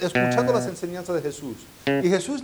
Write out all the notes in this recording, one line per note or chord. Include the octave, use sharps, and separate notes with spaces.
B2
C#3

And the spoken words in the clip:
escuchando las enseñanzas de Jesús. Y Jesús